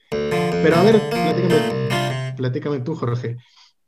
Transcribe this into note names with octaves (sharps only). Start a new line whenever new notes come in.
D2
D3 F3
F2
C3 D#3 A#3
D3
F3 A#3
C2
A#2 A3 D#4
C2
C3 G3 D4 F4
C3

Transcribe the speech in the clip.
Pero a ver, platícame, platícame tú, Jorge.